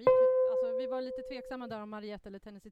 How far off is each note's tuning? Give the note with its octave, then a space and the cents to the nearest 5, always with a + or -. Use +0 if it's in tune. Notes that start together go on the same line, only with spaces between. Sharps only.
C5 -30